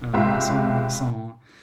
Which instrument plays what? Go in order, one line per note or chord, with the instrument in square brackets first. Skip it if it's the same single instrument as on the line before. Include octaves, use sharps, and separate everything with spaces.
[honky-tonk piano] C#2 G#2 C3 E5 F5 C6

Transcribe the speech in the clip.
sans, sans,